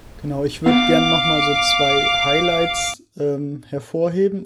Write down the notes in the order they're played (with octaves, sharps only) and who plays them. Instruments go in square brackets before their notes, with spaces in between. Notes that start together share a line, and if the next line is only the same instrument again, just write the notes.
[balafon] B3 [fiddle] F5 D6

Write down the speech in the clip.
Genau, ich würde gerne nochmal so zwei Highlights ähm, hervorheben.